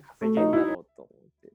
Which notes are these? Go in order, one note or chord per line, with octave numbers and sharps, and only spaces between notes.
A3
D#4
E4